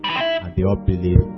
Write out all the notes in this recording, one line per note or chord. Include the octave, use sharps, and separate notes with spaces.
G3
E3
C3
E4